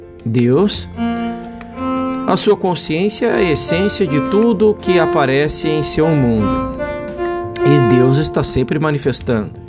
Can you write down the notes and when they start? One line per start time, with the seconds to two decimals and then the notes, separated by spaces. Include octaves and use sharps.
0.96 A#3
1.74 C4
3.30 F4
3.68 D4
4.07 C4
4.85 F4
5.62 F4
6.01 D4
6.40 C4
6.79 D4
7.17 F4
7.56 F4